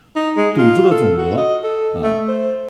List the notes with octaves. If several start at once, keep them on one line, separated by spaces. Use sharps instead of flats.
D#4
G#3
F4
A4
F#4
D#5
A4
A3
C5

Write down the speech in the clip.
赌资的总额啊？